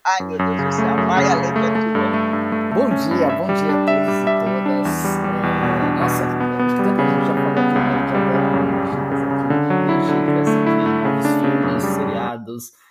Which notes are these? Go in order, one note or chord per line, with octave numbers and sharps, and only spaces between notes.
F#2
F#2
C#3
A3
F#2
C#3
C#3
A3
A3
G2
A3
G2
A3
A3
C#4
G2
E5
G3
D4
E5
G3
E5
G3
D4
E2
G3
G3
E2
B2
D4
B2
B2
B3
B3
G3
C#3
G3
C#3
B3
C#2
C#3
G3
C#3
F#2
G3
C#3
C#3
C#3
D3
F#3
E4
D3
D3
A3
E4
A3
C#3
D4
C#3
F#2
G3
F#2